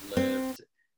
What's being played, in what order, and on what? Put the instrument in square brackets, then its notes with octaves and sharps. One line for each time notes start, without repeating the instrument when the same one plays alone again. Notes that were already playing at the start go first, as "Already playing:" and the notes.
[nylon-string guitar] C4